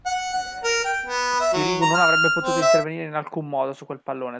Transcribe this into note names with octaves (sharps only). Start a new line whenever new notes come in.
F#5
F#5
A#4
G5
B3
E5
F#3
A#5
F6
C4
E5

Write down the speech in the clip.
eh, Sirigu non avrebbe potuto intervenire in alcun modo su quel pallone.